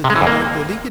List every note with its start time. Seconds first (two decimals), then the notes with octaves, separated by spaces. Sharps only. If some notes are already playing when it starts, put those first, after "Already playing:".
0.04 C3
0.10 G#3
0.16 E3
0.21 F2
0.27 A#3